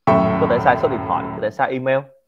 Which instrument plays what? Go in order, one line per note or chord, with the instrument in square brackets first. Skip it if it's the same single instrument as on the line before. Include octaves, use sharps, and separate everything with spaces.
[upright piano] D#1 F#2 A2 E5 G5 C#6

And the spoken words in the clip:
Có thể sai số điện thoại, có thể sai email,